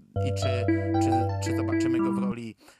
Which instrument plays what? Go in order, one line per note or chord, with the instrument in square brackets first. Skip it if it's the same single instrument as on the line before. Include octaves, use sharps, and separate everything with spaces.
[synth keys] G2
G2 E5
E4
G2 G5
G5
G2
A5
E4
E4
G3